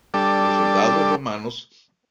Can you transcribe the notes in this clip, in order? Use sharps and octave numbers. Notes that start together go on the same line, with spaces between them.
G3 D4 A4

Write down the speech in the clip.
Los soldados romanos